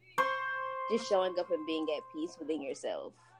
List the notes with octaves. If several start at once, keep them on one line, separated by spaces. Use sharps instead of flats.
C5 C6 C#6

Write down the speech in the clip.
just showing up and being at peace within yourself.